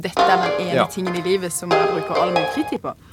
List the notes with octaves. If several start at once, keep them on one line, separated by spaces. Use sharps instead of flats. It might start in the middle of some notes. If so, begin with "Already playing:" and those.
G3 F4 F#4
G#4 D5
F4
G4 G#4 D#5
C5 D5
G#5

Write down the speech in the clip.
dette er den ene Ja. tingen i livet som jeg bruker all min fritid på.